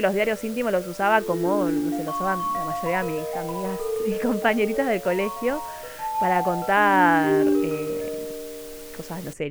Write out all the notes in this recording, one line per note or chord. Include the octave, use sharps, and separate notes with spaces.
D5
B4
B4
B4
D5
B4
F4
A4
F4
D4
D4
D4
F5
C#6
C#6
C#6
F5
F5
B5
A#4
D#5
G5
B5
A#4
A4
A4
D#5
D#5
G5
A4
C#5
F5
A#5
C#6
F5
A#5
D#5
B4
A5
A5
F#5
D#5
B4
D4
D4
D4
G4
D4
A#4
A#4
A#4
D#5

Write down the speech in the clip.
los diarios íntimos los usaba como, no sé, los usaban la mayoría de mis amigas y compañeritas del colegio para contar eh, cosas, no sé,